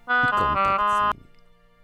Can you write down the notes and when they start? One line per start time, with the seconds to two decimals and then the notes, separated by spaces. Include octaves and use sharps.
0.09 B3
0.32 G#3
0.55 G3
0.78 G#3